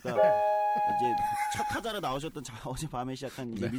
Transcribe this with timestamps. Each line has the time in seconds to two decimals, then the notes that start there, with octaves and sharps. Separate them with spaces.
0.16 G#4 C5 D#5 G#5